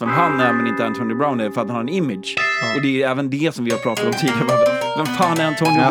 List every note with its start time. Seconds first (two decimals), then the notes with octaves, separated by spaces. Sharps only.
0.06 C#4 G4 B4 C5 D#6 E6
0.39 D#6 A6
2.38 E5 D#6 A6 C7
3.70 C#5
3.97 G#3
4.12 G4
4.28 A#3
4.49 D5
4.66 C4
4.81 A#4
5.05 B3
5.22 A3
5.36 A3
5.65 G#5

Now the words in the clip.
vem han är men inte Antonio Brown är för att han har en image. Och det är även det som vi har pratat om tidigare. Vem fan är Antonio Ja.